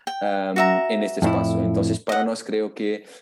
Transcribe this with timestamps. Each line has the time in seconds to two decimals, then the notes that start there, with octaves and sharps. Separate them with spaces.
0.07 G5
0.56 F#4 E5 A#5
1.22 F2 A2 E4
2.09 D#5 F#5